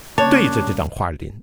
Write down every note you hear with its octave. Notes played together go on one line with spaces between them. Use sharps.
C#3 G3 A#3 D4 C#5 A5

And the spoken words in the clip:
对着这张画临。